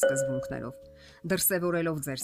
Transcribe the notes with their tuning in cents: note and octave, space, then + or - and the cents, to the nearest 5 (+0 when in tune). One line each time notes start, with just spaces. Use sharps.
C#5 -30